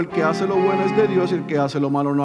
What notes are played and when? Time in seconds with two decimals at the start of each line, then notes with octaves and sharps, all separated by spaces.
0.11 C#3 F3 G#3 C4 F4 G4
0.54 F#4 G#4